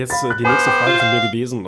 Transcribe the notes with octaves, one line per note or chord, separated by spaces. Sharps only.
F5 B5 A6
F#6
B3 C5 G#5 D6 F6
G5 D6
F4
F5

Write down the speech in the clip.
jetzt äh, die nächste Frage von mir gewesen.